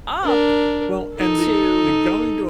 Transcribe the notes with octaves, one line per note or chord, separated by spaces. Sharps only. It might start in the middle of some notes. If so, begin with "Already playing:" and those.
D4 A#4
D#4 A4